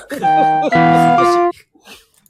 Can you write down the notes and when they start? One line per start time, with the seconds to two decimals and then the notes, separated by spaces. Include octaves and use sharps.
0.24 D#3 G5
0.72 E3 B3 F5 B6
1.18 F4 D6